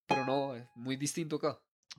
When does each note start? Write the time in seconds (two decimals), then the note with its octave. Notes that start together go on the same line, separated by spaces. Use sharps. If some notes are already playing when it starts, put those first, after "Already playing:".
0.11 G#5